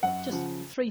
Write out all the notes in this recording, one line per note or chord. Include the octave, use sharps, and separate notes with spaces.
F#2 F#5
C#3 F3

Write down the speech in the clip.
just three